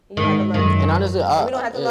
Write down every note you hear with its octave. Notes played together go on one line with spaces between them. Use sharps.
G#2 D#3
F#2 D#3